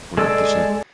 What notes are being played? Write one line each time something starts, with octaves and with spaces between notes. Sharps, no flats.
G#3 A4 D5 E6